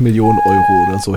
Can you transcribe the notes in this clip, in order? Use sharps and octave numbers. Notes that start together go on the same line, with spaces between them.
G#5